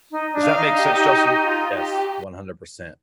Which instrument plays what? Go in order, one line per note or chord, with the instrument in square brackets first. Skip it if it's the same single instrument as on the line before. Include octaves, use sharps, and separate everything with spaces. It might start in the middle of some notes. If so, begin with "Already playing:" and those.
[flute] D#4
D4
[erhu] F5
[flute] D#4
[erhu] G4
F4
G4